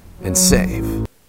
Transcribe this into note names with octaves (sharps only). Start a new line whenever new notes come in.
F#3
A1